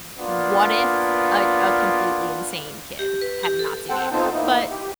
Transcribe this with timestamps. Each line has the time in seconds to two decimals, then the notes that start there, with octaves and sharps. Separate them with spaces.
0.18 A#3 B3 D4 F4
2.99 G4
3.21 B4
3.43 G4
3.59 A4
3.89 C4 A4 C5 F#5 G5
4.12 B3 C4 D#4 F4 A4 C5
4.33 A#3 B3 D#4 E4
4.69 G4